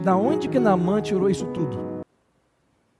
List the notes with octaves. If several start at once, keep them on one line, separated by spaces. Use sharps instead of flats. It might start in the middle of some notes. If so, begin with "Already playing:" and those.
Already playing: F#3 C#4
A2
F#4
F#3 G#4
D#3
F#4
D#2
D#4 G#4
G#3
C#3
B3
F#3
G#2